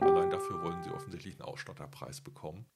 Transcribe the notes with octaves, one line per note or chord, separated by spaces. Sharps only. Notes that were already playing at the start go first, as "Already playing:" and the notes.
G4